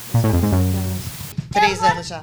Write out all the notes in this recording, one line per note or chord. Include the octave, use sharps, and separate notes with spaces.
A#2
A2
F2
G#2
F#2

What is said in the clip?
Isso vai acontecer daqui a uns três anos já.